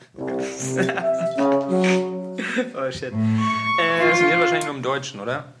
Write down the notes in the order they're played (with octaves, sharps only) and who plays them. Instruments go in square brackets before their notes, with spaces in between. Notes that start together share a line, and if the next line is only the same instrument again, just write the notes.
[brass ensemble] C2
C3
E5
C#3
F#3
[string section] A2
C#6
F4